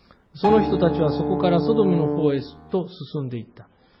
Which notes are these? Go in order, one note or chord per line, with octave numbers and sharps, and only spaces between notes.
D#2 D3 G#5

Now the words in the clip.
その人たちはそこからソドムの方へと進んでいった。